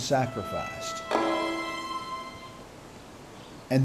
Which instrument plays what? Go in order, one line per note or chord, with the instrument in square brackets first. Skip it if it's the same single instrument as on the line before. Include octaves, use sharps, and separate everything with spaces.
[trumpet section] E5
[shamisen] E4 C#5 D#5 [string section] C6